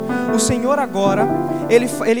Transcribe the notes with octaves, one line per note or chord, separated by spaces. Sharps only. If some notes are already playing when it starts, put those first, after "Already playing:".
Already playing: F2 C3 G3 A3
B3
A3
D2 D3 F3 B3
G4
E4
F4
E4
D4
D4